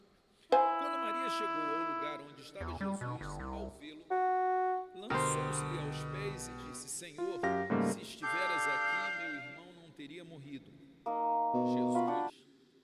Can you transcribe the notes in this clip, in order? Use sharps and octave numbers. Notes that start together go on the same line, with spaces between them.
E4 C5 G#5
E2
G3
B2
G1
C2
F#4
B1 B2 D3 B3 G4 A#4 C5 G5
F4
F#2 G4 F5 A#6
G#2 C#3 G3 A3 A#3
D4 G4 A4 F5 G6
A#3 D#4
B2
F4 F#4 B5
D4 F#5 G5